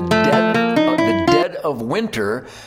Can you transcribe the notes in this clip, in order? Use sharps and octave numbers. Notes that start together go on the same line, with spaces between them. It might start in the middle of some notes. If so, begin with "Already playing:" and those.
Already playing: F3
A3
A3
A#3
D#4
E4
F4